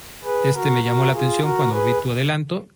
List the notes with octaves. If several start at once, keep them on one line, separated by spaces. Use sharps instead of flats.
G#4 B4
F#4 A#4
F#4 A#4
F4 G#4
F#4 A#4
G#4 B4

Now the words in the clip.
Este me llamó la atención cuando vi tu adelanto.